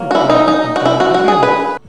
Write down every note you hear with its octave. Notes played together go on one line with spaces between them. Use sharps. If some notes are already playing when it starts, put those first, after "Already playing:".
Already playing: F#3 A#3
F#4
E4
D#4
D#4
F#4
E4
F#4
F#4
G#4
B4